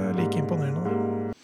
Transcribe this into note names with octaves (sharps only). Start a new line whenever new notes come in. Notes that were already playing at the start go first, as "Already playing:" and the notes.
Already playing: G#2 A#3
G#2 G3 A#3
G#2 G3 A#3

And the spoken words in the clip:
like imponerende. Nei.